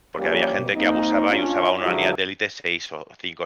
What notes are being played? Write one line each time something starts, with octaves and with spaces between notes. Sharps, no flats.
E3 F3 G3 A#3 C#4 G4
A#3 C4 D#4
C#4 D4 F4
D3 F3 F#3 G#3 E4 F#4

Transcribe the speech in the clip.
Porque había gente que abusaba y usaba una unidad de élite seis o cinco o